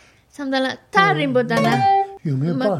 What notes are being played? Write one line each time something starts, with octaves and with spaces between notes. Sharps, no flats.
C#5
F4
G4